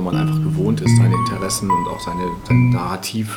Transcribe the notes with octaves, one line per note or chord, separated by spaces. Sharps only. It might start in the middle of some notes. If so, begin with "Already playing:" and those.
D#3
A#2
C#6
B5
B2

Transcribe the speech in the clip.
man einfach gewohnt ist, seine Interessen und auch seine, sein Narrativ